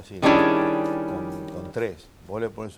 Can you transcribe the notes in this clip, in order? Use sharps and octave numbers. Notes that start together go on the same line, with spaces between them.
D#3 G3 C#4 D4 E4 G#4